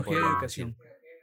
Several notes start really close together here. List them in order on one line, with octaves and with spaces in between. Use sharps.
D#6 G6 E6 B5 C#6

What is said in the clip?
Tecnología y educación.